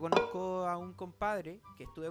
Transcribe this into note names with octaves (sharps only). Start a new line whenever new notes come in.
A#4 B5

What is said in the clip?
conozco a un compadre que estuve